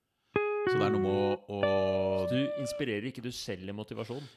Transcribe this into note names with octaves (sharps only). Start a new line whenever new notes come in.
G#4
F#4
D5